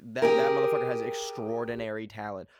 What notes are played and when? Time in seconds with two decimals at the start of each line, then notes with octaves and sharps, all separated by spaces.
0.22 G4 G#4 A#4